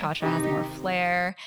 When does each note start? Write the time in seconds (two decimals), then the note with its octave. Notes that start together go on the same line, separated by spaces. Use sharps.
0.22 C3 D#3 D#4 G4